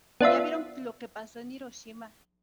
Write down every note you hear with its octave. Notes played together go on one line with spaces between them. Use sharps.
B3 D4 F4 E5